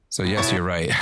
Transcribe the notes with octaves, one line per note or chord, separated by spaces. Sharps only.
A2
B2 E4 C#5 A5 C#6